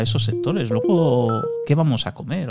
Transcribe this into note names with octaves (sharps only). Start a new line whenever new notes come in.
A2
F4
B4
F4
B4
E6
A#4